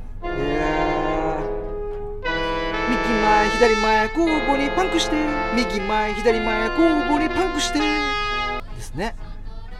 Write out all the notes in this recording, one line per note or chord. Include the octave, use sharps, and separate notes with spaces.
G#2 E3 F4
G#4
G#2 E3 B4
A4
A2 F3 G#4
A4
G#4
B2 F4
F4
G#4
B2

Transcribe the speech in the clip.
えー。右前、左前、交互にパンクして、右前、左前、交互にパンクして、ですね。